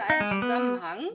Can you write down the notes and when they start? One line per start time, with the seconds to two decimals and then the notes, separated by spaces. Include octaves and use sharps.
0.10 D#4
0.20 G#3
0.31 G3
0.42 B3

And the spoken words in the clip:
da einen Zusammenhang?